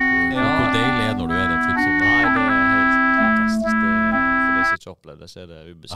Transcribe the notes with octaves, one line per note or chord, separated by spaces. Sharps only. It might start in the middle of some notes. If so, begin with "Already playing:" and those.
Already playing: C4 F#4
D4
B3
E4
D4 F#4
F#4
C4 E4
D4
E4
A3
A3 E4
C4 E4